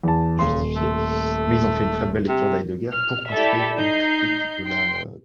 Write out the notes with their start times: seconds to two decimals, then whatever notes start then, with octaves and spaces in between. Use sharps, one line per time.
0.03 E2 A5
0.39 D#1 C#3 C6
0.76 A3
2.28 C3
2.92 F6
3.31 E4 G4 A4 D5 E5
3.78 D#4 G6 C7
4.65 G5 C6 C7